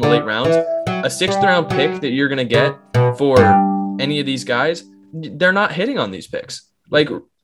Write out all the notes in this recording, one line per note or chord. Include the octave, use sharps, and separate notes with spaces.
D3
E3
F#3
G3
F#3
C#3
B2
G2